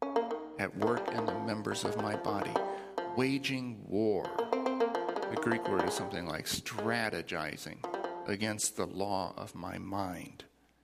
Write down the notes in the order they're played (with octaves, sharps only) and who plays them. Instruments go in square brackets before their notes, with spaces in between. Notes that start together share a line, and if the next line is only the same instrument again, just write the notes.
[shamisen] C#4
A#3
D#3
D#3
F3
G3
F3
D#3
F3
G3
G#3
G3
F3
D#3
F3
G3
F3
F3
A#3
C4
C4
A#3
F3
F3
G#3
G3
D#3
F3
F3
G3
G#3
G3
G#3
F3
G3
F3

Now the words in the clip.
at work in the members of my body, waging war. The Greek word is something like strategizing against the law of my mind